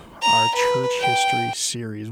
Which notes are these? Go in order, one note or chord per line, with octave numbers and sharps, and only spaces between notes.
A#5
B4
G5